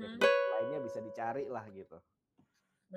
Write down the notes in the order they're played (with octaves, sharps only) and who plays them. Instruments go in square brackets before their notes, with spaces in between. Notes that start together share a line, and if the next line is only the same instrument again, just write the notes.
[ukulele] B4 C#5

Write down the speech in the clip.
yang lainnya bisa dicari lah gitu Betul.